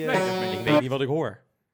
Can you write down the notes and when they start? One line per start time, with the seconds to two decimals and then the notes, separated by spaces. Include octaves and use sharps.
0.14 F#3
0.67 D3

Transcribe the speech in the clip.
eh, nee, dat meen ik ik weet oprecht. niet wat ik hoor.